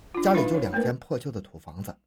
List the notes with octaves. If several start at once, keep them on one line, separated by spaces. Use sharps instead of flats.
D4 F4
D4 D#4 B4 E5 F5 B5
C#5
A3 A#3 A#4 B4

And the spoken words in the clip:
家里就两间破旧的土房子。